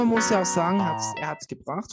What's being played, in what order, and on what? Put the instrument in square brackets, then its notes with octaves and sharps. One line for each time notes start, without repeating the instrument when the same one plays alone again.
[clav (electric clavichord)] F#3 B3 C#4 [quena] A#5
[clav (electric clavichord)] A2
E5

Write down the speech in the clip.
man muss ja auch sagen, er hat's, er hat's gebracht